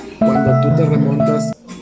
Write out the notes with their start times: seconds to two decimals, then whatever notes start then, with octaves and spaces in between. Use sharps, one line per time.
0.21 A3 E5
0.35 F#5
0.47 C3 E5
0.71 D#3
0.96 A3
1.20 A3 E5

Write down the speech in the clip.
cuando tú te remontas